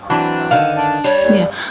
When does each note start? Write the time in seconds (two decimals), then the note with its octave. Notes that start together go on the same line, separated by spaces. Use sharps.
0.10 E3 F#3 C4 D4
0.51 D3 D#3 F5
0.78 D4
1.04 G3 C#5
1.23 D#2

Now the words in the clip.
hard to tell at times. Yeah,